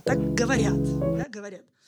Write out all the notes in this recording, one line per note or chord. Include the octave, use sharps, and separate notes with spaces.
C#2 C#3 E3 B4
C#2 C#3 E3
C#5
E3